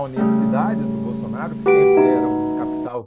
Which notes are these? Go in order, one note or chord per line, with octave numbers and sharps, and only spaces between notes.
C#3 G3 A3
F#4 G4 B4 D7
D#4 E5 B5